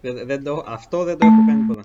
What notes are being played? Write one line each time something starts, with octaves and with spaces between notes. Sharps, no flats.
A3